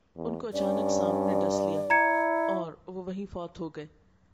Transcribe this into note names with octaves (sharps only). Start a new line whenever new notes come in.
E2
G2 C#4 D5
E4 A#5 G#6 C#7